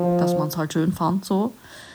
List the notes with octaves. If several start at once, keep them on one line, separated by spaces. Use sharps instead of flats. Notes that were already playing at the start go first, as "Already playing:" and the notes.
Already playing: F3